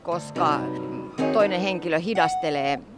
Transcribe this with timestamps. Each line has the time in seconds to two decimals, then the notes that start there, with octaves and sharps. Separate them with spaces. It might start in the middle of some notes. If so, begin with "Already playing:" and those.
0.12 D2
0.36 G2 C3 F#3 D#4 B4 A5
1.18 D#3 C4 D#4 F#4 G#4 C#5
1.39 D4 D#4 B4
2.15 F#5